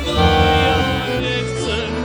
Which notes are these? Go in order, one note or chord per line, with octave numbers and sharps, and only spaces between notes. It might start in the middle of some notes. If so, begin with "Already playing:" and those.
F2 D#3 F#5 G5